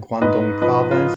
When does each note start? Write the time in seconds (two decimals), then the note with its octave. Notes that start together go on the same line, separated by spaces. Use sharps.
0.21 G#2 B4 D#5
0.62 F3 B4 D#5
0.91 F4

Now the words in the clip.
Guangdong province